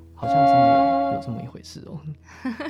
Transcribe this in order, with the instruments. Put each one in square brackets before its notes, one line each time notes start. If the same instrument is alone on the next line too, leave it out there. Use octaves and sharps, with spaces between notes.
[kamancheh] C#4 F5